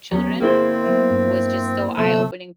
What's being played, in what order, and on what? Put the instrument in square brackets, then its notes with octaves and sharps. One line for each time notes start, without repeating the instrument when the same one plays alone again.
[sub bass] D#2 [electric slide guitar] F#3 B3 C#4 [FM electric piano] G5
[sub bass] G1 [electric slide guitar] A#3 E4 C5 [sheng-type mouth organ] C4 [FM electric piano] G#4 G#6
[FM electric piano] F#3 B3 E5
[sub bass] G2
[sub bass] G1 [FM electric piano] C3 F#3 B3 [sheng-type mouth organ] A3 E6